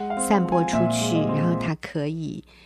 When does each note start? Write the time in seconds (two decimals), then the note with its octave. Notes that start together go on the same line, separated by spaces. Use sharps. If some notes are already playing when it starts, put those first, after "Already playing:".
Already playing: G#3 F#5
0.10 F5
0.17 C4
0.45 F3
0.52 G#5
0.73 A#2 E5
1.01 G#3
1.15 D#5
1.29 C4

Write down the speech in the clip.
散播出去，然后它可以